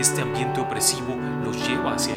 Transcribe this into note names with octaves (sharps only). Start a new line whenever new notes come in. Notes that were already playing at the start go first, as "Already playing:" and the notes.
Already playing: D3 F#4
F#3
D3 G4
F#3
E2 F#4
B2
D3
F#3
E2 D4
C#3